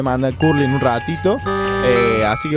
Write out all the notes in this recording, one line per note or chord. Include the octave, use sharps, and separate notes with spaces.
G#5 G#6 F7
G3 D#6
E6 C#7 D7